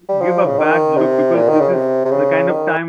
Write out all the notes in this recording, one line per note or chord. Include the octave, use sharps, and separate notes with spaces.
G3
F3
C#3
D#3
C3
A#2
D#3
C#3
C3
C3
C#3
D#3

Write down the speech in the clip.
give a bad look because this is the kind of time